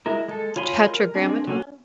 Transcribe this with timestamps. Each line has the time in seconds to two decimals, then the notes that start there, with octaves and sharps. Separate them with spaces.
0.06 G#3 E4 A#4
0.29 G#3 A4
0.56 F4 C#5 G#5 B5 C6
0.88 A#4
1.15 G#3 C4 D4 G#4
1.47 F#3 A3 A#3 C#4 F#4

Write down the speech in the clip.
Tetragrammaton,